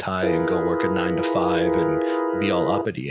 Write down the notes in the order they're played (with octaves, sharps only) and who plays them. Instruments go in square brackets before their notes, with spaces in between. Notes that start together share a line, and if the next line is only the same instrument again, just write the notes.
[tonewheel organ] E4 F4 G#4 A#4 B4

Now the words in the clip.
tie and go work a nine to five and be all uppity